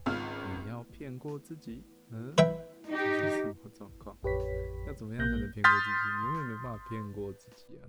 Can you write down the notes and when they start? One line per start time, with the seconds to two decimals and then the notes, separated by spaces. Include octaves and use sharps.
0.06 G#1 C#2 F4 F6
2.38 B4 E5 G5
2.88 D#4 G4
4.23 A1 F2 G4 B4 C#5 B6
5.19 A#1 A#3 F#6 G6 A#6
5.64 C6 D#6 F6 G6 A6 B6